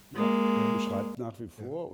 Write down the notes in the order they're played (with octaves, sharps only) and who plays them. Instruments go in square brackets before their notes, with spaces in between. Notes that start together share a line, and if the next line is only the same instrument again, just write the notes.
[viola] G#3 A#3